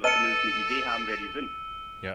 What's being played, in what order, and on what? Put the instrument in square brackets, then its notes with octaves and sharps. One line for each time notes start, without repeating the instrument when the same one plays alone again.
[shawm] A4 [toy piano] B4 D#5 A5 [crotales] E6 [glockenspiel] C#7 D#7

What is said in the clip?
doch zumindest eine Idee haben, wer die sind. Ja.